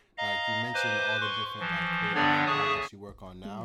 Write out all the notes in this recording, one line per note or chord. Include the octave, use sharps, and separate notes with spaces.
D#5 F5 A#5
B4 C5 G#5 D6
C6 C#6
E3 F3
G2 D3 B3 D4 C#5 D5
G#4 E5 G#5 A5 C#6 D#6